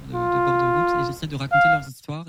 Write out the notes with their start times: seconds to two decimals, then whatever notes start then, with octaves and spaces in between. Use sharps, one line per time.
0.15 F4
1.52 F5